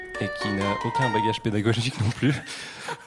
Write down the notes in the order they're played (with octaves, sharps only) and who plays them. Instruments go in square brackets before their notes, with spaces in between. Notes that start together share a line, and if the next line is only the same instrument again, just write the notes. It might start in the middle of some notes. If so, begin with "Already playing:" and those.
Already playing: [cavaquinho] F#4
D5
F#4 C#6
C6
D#4
B5
A#4
A#5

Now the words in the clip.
et qui n'a aucun bagage pédagogique non plus.